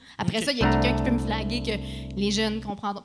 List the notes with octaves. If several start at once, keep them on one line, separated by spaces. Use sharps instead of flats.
C2 A3 D4 F#5 A#5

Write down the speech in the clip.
Après ça, il y a quelqu'un qui peut me flaguer que les jeunes comprendront.